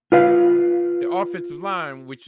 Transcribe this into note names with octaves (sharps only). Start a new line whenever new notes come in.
F4 B4 F5